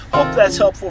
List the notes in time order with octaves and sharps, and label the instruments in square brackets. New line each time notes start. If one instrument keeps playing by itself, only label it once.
[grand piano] C3 D#3 [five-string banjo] C4 F4 A4
[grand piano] F#3
C#3 F3